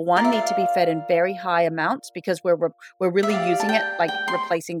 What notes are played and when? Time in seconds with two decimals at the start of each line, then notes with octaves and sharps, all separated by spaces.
0.16 F4 A#4 D5 F5
0.25 E5
0.33 F5
3.23 E5
3.29 G4 D5 F5
3.60 A5
3.69 G5
4.08 G5
4.28 C6